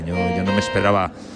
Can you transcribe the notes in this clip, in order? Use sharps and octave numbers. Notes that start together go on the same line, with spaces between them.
A#3 A#4
C5 A#5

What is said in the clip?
Yo, yo no me esperaba